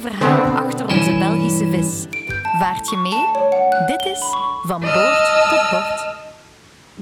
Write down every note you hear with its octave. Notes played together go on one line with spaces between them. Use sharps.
D3 B3 C4
G2 E3 C#4 E7
D7
G6
A5
C#6
A5
C#5
F#5
F#6
G7
B5
C#6
D#5 A5 E6 F6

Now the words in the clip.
verhaal achter onze Belgische vis. Vaart je mee? Dit is Van Boord tot Bord.